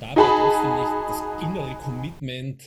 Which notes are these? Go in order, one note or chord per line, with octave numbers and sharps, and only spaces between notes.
D#4 F#4 G#4 A5 B5